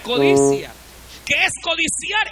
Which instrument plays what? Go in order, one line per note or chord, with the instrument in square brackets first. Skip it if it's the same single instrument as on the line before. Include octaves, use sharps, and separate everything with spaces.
[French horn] C#3